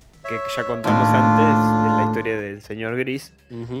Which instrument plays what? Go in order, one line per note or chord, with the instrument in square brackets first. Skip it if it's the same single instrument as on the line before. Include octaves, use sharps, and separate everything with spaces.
[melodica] C#5 E5
[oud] D#2 A2 [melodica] D4 F4